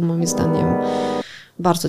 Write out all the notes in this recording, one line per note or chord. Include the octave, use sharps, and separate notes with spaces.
G#2 D#3 G3 B3